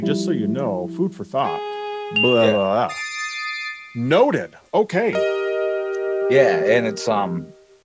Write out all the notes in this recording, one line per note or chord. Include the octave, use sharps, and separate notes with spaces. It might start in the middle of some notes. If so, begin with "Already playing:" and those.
F3 G3 E4
G#4
F7
D#6 A6 C7 D7
G4 A#4 D#5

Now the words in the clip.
just so you know food for thought blah, yeah. blah, blah. noted okay yeah and it's um